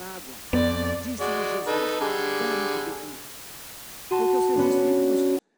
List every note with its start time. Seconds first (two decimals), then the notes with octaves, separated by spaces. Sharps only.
0.53 F2 B3 D5
1.20 G#3 F#4 D5
1.67 D#4 A4 B4
2.00 D3 G3 G#4
4.11 F#4 A5 C6 D#7
4.55 B3 C#4 D4